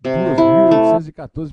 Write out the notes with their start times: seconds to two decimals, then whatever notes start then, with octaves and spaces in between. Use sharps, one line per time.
0.05 C3
0.38 E4
0.71 A3